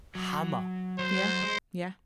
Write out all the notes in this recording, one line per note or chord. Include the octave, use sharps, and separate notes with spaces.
F#3
F#3 C5
G#3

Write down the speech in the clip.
Ja. Hammer. Ja, ja.